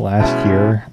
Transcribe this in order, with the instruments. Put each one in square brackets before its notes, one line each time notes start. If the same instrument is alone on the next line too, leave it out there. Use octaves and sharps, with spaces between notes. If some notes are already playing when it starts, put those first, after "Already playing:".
[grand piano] B2 G#3 C#4 E4 A5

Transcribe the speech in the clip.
last year